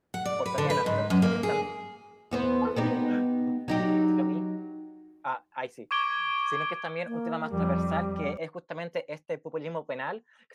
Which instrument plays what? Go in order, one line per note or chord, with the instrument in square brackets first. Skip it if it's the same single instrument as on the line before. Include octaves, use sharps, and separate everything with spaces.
[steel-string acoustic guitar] F#5
D5
B4
D3
B4
G#2
F#2
A#3
G#4
[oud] E2 B3 C5
B3 D#4 G4
F#3 D#4 G4
[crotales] C#6 D6 G#6 D7 G7
[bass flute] A#3
[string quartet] F2 [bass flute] G3